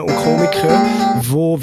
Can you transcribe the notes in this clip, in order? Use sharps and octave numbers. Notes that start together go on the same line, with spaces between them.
D3 G3 A#3
A#3
D4
G4
A#2 G#3 G4
G#4
G4